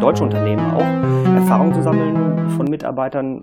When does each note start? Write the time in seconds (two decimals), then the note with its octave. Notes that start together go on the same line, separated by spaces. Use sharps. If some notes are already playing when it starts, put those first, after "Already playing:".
Already playing: G#3
0.13 G#2
0.35 D#4
0.58 E3
0.79 C4
1.03 C3
1.25 F#3
1.47 F#3
1.70 C3
1.92 G#3
2.15 E3
2.37 E3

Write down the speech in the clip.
deutsche Unternehmen auch, Erfahrung zu sammeln von Mitarbeitern.